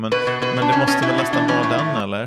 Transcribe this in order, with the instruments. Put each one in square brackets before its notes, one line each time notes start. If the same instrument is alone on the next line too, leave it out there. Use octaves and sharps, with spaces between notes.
[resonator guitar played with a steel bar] B2 B4
B2
B2 B4
B2
D4
B2 C#4
B2 C#4
B2 E4
B2
E3 D4
E3 C#4
A2 E4
A2